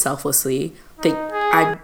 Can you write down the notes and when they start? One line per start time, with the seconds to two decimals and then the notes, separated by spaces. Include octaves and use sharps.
0.99 D#4
1.30 G#4